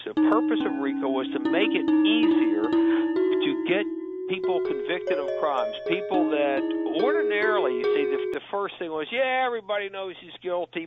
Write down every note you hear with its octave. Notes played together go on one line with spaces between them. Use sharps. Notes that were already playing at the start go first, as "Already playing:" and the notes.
D#4
C#4
E4
D#4
E4
D#4
D#4
E4
F#4
F#4
G#4
C#5
D#5
D#5
G#4
D#4
E4
G#4
F#4
G#4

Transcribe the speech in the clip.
The purpose of RICO was to make it easier to get people convicted of crimes. People that ordinarily, you see, the, the first thing was, yeah, everybody knows he's guilty,